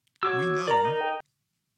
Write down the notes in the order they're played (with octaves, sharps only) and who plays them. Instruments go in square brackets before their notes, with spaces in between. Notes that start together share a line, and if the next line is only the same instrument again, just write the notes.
[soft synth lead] F#4 [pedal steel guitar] C#5 D6 E6
[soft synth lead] A#4 [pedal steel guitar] D5 A#5
[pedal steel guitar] D#4
[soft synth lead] G5